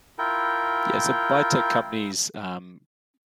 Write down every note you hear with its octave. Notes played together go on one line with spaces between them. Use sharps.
E4 F4 A#4 G5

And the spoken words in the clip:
Yeah, so biotech companies um,